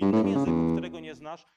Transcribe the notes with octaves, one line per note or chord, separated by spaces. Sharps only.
G2
A2
G2
C#3
E2